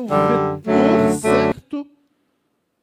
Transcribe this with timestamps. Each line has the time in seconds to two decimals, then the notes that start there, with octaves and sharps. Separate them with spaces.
0.09 F#2 D3 G3
0.66 F#2 D3 F#3 A3
1.24 F#2 D3 F#3 A3